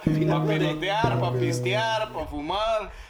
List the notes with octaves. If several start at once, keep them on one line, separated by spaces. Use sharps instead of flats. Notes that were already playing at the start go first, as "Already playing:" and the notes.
D#3
B2